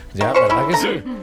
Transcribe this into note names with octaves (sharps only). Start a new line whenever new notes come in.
D#3
C#4 C5 C#6
C#4 E4
A4 A#5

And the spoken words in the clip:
Ya, ¿verdad que sí?